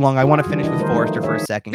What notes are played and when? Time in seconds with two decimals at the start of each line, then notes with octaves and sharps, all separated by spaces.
0.23 F4 F#4 G#4
0.46 D#3 E3 G3 D4
0.63 E3 D4 E4 D#5
0.77 D3 D#3 G3 A3 A#4 C5
0.91 F3 A3 D#4
1.23 D#3 G#4 C#5 E5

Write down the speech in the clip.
long. I want to finish with Foerster for a second.